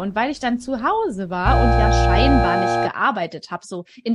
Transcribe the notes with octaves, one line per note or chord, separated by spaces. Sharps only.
A#1 A#2 G5 G#5